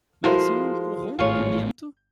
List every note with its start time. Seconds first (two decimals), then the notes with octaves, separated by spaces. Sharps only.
0.24 F3 G#3 E4 F#4 A4 A#4 C5
1.19 G#1 A2 F4 G#4 C#5